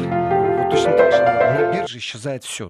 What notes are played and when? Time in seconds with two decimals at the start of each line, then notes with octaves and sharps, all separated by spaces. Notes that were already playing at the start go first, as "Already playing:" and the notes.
Already playing: F2 C3 F3 A3
0.11 F4
0.31 G4
0.45 F4
0.57 G4
0.72 F4 A4
0.85 B4 D5
0.99 C5 E5
1.12 D5 F5
1.26 D5 F5
1.40 C5 E5
1.58 F4 A4